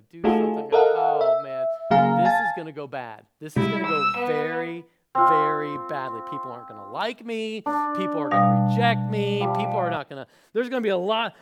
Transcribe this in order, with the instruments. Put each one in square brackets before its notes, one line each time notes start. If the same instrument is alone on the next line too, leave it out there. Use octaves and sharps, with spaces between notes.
[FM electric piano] A3 D#4 F4 F#4 G#4 A4
A4 A#4 D#5 F5 F#5
E5
C#3 F#3 A#3 G#4 F5 A#5
F5 G#5 A5 A6
[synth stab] C3 G3 G#3 [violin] E4
[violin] E6
B3
[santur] C4 F4
[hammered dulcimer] D4
[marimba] B2 G3 F5
[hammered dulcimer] F3 G3